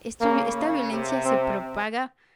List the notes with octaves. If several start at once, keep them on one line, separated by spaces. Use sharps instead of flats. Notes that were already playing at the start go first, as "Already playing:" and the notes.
C#3 A#3
C3
C4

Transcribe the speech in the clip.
Esto, esta violencia se propaga,